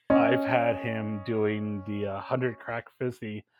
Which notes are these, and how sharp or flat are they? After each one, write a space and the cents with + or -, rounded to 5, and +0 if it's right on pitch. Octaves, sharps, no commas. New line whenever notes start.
C#4 +0 D#5 +0